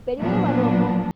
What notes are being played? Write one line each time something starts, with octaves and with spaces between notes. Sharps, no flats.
A#2 F3 F#3 B3 D4